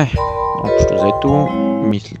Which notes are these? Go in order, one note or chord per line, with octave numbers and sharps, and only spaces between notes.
A#4 D5 G5 A5 B5 C6
F4 G4 A4 B4 C#5 D#5
G5 C6
F#3 C5 F5 G#5
G#3 C4 E4 C#5